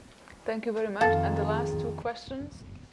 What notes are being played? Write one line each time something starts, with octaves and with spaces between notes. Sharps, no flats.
F2 D#3 A4 F5
G#4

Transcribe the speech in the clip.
Thank you very much. And the last two questions.